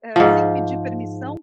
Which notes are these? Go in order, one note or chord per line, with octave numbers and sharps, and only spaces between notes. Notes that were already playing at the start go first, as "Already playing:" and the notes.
G#2 F3